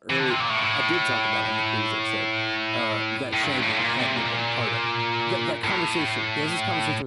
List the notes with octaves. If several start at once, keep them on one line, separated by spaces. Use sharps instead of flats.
E3
D3
C3
A#2
A2
A2
G2
A2
A#2
C3
A#2
A2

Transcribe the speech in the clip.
early, I did talk about on the previous episode, uh, that shanking had to have been part of it. That that conversation. He has this conversation